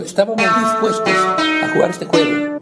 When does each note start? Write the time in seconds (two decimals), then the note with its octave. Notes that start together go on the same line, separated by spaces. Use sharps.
0.38 A3
1.06 F#3
1.38 D#4
2.13 D4